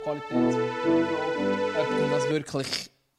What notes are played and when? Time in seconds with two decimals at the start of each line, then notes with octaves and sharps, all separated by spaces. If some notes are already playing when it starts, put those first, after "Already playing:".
Already playing: A4
0.31 B2 B3 E4 B4
0.84 G2 D3 B3 E4
1.35 G2 G3 B3 D4 A4
1.88 D2 D3 G3 B3 B4